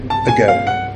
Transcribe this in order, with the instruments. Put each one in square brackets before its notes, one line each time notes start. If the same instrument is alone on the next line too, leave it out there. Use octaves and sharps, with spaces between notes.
[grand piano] A5
G#5
F5
F#5